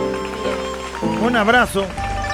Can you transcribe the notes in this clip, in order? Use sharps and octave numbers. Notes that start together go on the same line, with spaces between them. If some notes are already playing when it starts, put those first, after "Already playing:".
Already playing: C3 G3 D4 A4 C5
G3 C4 A4 C5
A2 E3 A3 C4